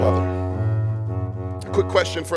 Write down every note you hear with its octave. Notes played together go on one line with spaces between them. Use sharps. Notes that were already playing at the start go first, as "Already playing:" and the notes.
Already playing: F#2
A2
F#2
F#2
F#2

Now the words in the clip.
other. A quick question for